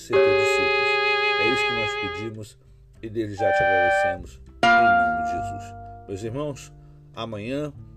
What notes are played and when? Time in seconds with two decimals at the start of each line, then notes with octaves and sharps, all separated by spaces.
0.13 G4 G#4 C#5
3.40 D5 G5
4.63 A#3 F4 F5